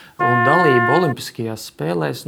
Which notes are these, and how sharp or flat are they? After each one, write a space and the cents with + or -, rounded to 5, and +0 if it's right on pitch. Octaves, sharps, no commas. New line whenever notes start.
F4 +30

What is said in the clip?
un dalību Olimpiskajās spēlēs.